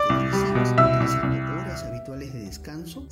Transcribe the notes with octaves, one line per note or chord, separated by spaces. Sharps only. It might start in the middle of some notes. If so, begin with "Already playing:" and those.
Already playing: D5 D6
C2
G3
B2
C2 E5 E6
C2
C2